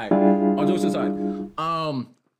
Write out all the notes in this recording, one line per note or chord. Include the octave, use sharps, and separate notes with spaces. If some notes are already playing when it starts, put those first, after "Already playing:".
G3 D4 E4 F4 G#4 F5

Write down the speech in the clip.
right. All jokes aside. Um,